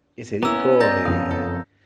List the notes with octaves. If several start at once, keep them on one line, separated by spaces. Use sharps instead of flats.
A#3 B3 C#4 E4 A#5 E6
G#4 B4 D5 D#5 A#5 G6 A#6
F#1 F2 F5 D#6
A4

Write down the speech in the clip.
ese disco,